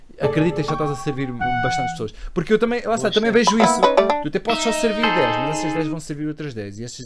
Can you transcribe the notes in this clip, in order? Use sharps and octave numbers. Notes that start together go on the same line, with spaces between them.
F1 G#4 A4 D5
G5 C#6
E3 F#5
B5
A#3 B3 E4
C#4 D#4 B4
G3 A3 D5
D4
D#4 E5
G#4 A4 C5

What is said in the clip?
acredita que já estás a servir bastantes pessoas. Porque eu também, lá está, Boa também vejo isso. Tu até podes só servir 10, mas essas 10 vão servir outras 10 e essas